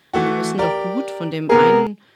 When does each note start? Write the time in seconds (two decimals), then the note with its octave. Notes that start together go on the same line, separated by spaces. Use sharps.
0.13 E3 A3 F#4
0.58 G4 A#4 D5
1.49 C3 B3 G#4 A#4